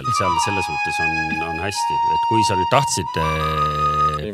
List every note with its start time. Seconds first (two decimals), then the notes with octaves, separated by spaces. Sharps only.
0.04 D#6
0.15 D6
0.23 B5
0.34 A#5
0.43 G#5
1.74 A#5
3.06 B5
3.23 D6
3.40 D#6
3.56 D#6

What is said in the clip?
all, seal selles mõttes on, on hästi, et kui sa nüüd tahtsid äh,